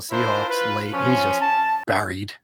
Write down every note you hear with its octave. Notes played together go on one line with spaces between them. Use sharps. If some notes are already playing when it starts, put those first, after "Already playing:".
D4 E4 F4 A#4 C5
F4 B4
F3 C#4
A5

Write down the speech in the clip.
Seahawks late. He's just buried,